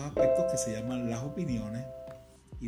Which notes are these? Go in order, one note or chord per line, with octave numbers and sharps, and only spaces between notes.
C5 E5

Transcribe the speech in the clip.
aspectos que se llaman las opiniones y